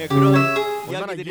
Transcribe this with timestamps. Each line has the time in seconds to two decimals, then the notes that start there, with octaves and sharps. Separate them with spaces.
0.10 C#3 G4
0.33 C#5 E5
0.56 G#4